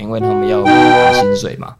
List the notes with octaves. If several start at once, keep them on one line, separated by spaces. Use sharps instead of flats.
F#4
B2 D#4 G5
B4